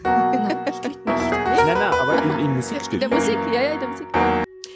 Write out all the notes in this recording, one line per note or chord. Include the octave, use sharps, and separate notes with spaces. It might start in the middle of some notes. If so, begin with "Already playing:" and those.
B2 F#3 A#3 F#4
E2 B2 F#3 A#3 E4
E4
G#4
F#4
A#4
B4
B4
F#2 E3 A#3
F#2 E3 A#3
E2 D#3 F#3 A#3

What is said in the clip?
Nein, ich klick nicht. Nein, nein, aber im, im Musikstück. In der Musik, ja, ja, in der Musik.